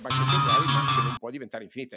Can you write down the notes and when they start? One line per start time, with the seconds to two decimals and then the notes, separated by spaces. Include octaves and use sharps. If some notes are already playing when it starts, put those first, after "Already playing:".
0.10 C3
0.29 C#3
0.49 D3
0.68 C#3
0.88 C3